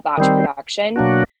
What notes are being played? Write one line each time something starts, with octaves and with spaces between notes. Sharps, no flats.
D#3 G3 C4
B2 F#3 A#3 D4 F#4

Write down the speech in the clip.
batch production.